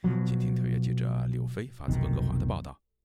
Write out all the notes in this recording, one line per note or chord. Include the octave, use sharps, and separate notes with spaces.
B2 F3 F#3
F1 B1 D#3